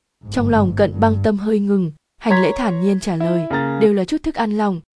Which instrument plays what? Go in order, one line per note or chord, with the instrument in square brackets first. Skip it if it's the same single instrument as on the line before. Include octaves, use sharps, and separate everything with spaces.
[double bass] G1 G#2
G2
[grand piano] C#5 A#5 C6 G#6 B6
E4
C#3 A#3 A#5 A6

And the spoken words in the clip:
Trong lòng cận băng tâm hơi ngừng, hành lễ thản nhiên trả lời, đều là chút thức ăn lòng.